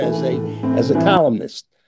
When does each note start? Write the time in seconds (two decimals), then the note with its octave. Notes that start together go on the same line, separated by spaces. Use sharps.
0.01 E3 A3
0.32 A2 A3
0.63 A2 C4
0.95 E3 E4